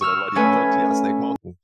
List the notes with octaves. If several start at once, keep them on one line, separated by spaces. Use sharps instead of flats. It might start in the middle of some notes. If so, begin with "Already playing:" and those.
C#6 E6 F6
A3 C#4 B4 G#5